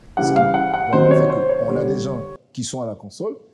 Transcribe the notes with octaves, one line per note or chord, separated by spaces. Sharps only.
C#3 E3 G3 F#5
F5
F#5
F#5
C3 D#3 F#3 C5
C#5
C5
C#5
D3 G3